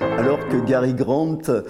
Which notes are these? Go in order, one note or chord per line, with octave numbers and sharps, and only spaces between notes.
A1 A2 E3 C5
A4
C5
C2 C3 D#3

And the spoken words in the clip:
alors que Gary Grant